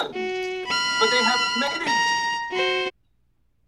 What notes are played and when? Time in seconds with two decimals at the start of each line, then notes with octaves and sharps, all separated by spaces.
0.14 F#4
0.67 B5 F6
1.87 A#5
2.52 F#4 C5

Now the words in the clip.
But they have made it